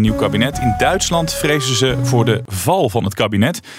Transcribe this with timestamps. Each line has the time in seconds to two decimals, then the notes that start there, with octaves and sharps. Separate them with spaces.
0.07 D2 D3 C#4
0.53 D#1 F#5
1.13 C#5
1.43 G4
1.89 B2 C#4